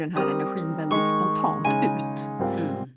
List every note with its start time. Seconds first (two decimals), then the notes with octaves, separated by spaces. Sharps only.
0.16 G3 C4 G4 A#4 D#6
0.90 D#3 G#3 D#4 C#6
1.64 C#3 G#3 D#4 G#5
2.39 G#2 G3 C4 F4 A#4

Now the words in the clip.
den här energin väldigt spontant ut. Mm.